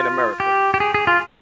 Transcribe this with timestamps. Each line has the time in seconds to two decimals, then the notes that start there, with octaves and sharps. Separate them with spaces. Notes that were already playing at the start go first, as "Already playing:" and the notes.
Already playing: F4
0.40 G4
0.74 G4
0.80 G#4
0.94 G#4
1.07 F4